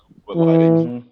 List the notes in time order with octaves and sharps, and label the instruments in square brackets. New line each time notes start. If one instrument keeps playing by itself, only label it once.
[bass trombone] E3